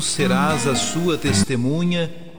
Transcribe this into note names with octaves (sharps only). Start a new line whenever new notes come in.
F#3
A#3 B3
D#4 F5
E2 G2 F3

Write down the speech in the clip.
serás a sua testemunha